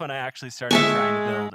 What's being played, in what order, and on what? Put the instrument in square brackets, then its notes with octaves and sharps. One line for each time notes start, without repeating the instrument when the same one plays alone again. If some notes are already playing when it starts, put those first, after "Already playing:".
[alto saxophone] G#3 [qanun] E5 A5 C#6